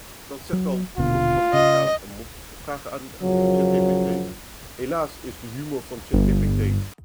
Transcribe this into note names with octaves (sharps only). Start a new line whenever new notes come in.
F#3
D#1 B2 D3 F4
C#3 D#5
F#2 C#3 F3 F#3
G1